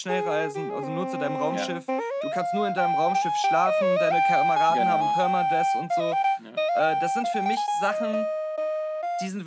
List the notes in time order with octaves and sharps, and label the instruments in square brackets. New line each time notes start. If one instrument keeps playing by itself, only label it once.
[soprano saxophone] G#4
G4
G#4
C4
C4
A#4
C#5
D#5
F5
G5
G5
G#5
G5
D#5
C#5
D#5
G5
G#5
G5
G#5
G5
F5
D#5
G5
G5
D#5
F5
G5
F5
G5
G5
G#5
G#5
D#5
D#5
D#5
F5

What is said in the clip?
schnell reisen, also nur zu deinem Raumschiff. Ja. Du kannst nur in deinem Raumschiff schlafen. Deine Kameraden genau. haben Permadeath und so. Äh, das sind für mich Sachen, die sind